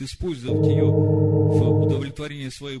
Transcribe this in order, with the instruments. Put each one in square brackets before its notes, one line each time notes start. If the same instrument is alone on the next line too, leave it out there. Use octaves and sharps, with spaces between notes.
[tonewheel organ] G#2 D3 D#3